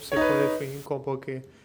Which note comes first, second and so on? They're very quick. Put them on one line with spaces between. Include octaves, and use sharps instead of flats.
C#5 D#4 B4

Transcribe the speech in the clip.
se puede definir como que